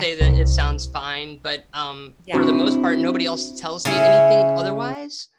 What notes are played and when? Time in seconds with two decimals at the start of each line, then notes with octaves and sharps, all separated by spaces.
0.21 C2
2.34 C4 D4 E4 F#4 C5
3.85 C#3 C#4 E4